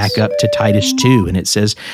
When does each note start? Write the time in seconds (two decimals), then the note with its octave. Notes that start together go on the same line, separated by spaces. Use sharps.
0.09 B4
0.31 D5
0.59 D5
0.81 C4
1.00 B5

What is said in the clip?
back up to Titus 2 and it says